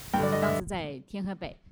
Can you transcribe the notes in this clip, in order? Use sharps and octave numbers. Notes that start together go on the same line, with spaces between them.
G2 D3 G5
D5
D#5
E5